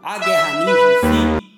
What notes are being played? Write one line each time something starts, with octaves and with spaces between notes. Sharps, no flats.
E5
B4
D#2